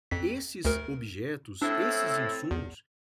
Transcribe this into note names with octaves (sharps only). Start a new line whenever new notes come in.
F2 B6
D2 A#4
A2 C4 D4 E4
E2